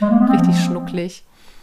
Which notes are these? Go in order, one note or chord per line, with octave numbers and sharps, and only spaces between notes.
G#3
A#3
B3
C4
F3